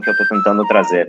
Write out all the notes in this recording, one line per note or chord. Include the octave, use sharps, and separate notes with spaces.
G6
E6
A#5
C6
A#5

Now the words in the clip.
que eu estou tentando trazer.